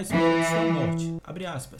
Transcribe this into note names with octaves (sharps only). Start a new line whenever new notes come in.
E3